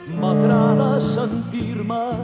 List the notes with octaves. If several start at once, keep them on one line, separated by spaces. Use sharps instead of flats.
D3 G#3